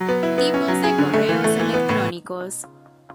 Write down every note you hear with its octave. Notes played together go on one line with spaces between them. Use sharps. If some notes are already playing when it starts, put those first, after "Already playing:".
Already playing: F#3
B3
E4
B3
C#4
F#3
G#4
D3
A3
E3
A3
E3
B3
A2